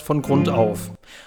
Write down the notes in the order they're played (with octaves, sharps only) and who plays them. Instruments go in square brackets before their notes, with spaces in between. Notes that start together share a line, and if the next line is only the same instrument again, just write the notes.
[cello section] G#2 F3 G#3 C4 F4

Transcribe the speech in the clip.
von Grund auf